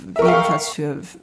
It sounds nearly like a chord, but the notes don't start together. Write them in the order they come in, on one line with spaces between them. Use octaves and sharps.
E5 A#4 C#6 G5 F5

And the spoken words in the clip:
jedenfalls für